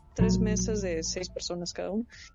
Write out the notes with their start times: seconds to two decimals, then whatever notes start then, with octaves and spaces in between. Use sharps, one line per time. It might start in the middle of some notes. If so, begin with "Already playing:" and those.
0.19 A#1 F#3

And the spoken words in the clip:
tres mesas de seis personas cada uno.